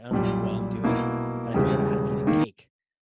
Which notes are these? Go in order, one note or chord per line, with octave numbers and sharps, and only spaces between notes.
B1 A#2 G3
B2 A#3 E4
E1 E2 C#3 E3 G3
D#3 A#3